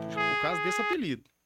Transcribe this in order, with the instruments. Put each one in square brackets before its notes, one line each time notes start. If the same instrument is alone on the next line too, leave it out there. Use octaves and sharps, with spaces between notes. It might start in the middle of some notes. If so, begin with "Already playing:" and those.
Already playing: [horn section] A2 E3
G#4
G#4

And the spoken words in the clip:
por causa desse apelido.